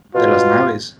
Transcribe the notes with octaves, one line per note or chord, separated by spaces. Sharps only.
B2 F4